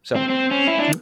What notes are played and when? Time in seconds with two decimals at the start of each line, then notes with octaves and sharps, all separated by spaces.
0.15 C4
0.30 C4
0.51 C#4
0.67 E4
0.79 D4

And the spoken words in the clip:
Så mm.